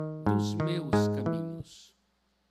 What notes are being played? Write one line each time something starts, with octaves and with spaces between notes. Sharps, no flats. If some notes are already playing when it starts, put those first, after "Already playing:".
Already playing: D#3
G#2
D#3
G#2 G#3
E3